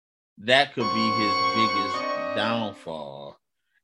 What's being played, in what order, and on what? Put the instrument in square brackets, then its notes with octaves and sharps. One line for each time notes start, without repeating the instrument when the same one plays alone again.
[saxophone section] F#2 C5 F#5 [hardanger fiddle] C#6
[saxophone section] C4 D4 D#5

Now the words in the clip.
that could be his biggest downfall.